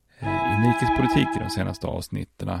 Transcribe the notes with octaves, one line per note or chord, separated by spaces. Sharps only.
E4 G#5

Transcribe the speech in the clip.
Eh, inrikespolitik i de senaste avsnitten.